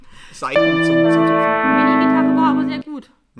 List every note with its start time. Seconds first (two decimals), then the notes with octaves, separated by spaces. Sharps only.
0.56 E3 D5
1.06 A3
1.63 G#1